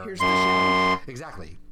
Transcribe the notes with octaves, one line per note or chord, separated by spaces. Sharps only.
F#2 C6